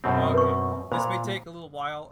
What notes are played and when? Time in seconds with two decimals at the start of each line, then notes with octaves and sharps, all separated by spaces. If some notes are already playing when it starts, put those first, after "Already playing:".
0.04 F#2 B2 C4
0.34 B4 C#6
0.92 A#2 C5 B5